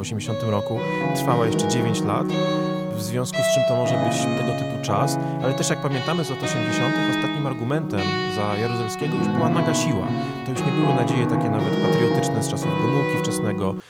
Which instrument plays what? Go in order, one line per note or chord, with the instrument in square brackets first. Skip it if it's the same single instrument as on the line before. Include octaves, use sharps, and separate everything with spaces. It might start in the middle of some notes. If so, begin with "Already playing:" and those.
Already playing: [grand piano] B2 D#3
[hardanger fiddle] C#5
[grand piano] D#3 F#3 [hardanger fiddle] B4
[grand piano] C#3 E3
[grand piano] D#3 F#3 [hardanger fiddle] A#4
[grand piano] E3 G#3
D#3 F#3
D#3 F#3
[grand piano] D#3 F#3 [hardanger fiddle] C#5
[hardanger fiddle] E5
[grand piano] C#3 E3 [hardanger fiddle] D#5
[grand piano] A#2 C#3
A#2
A#2 C#3
C#3 E3
[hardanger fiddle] C#5
F#4
[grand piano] D#3 F#3 [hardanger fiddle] D#4
[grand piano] E3 G#3
E3 G#3
D#3 F#3
[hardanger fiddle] F#4
F#4
[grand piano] B2 D#3 [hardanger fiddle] F#4
[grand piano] G#2 B2
A#2 C#3
[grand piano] B2 D#3 [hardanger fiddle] E4
[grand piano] A#2 C#3 [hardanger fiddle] F#4
[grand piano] D#3 F#3 [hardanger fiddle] G#4
[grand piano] C#3 E3
B2 D#3
C#3 E3
[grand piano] D#3 F#3 [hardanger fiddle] A#4
[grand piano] E3 G#3
D#3 F#3
C#3 E3
[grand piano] D#3 F#3 [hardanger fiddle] B4
[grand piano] D#3 F#3
D#3 F#3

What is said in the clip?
80 roku, trwała jeszcze 9 lat w związku z czym to może być tego typu czas, ale też jak pamiętamy z lat 80., ostatnim argumentem za Jaruzelskiego już była naga siła. To już nie były nadzieje takie nawet patriotyczne z czasów Gomułki wczesnego,